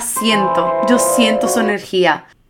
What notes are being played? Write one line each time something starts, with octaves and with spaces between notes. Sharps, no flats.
C5
E3
E4
C5
A#2
F#4